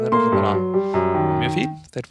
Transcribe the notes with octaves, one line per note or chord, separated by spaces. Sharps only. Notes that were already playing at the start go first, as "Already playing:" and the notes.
Already playing: A3
A#3 C6
G2
F#3
G3
F#2
D#3